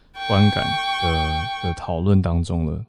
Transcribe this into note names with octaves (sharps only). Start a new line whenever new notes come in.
G5 C#6